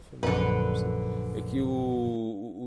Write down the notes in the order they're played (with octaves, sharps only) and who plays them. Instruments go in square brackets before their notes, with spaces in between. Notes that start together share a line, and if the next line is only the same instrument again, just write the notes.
[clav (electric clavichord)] A#1 F#2 F#5 [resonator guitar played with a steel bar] D3 B4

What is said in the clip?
Foi mesmo, não sei. É que o,